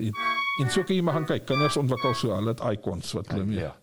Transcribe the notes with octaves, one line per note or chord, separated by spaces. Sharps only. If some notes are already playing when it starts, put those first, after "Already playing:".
A#3 E4 G4 C#6
A#3 D4 F#4
B3 F#4
G3 C#4 E4 G4 D6
B3 E4 G4 C#6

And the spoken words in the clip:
En en so kan jy maar gaan kyk. Kinders ontwikkel so hulle het ikons wat hulle mee ja.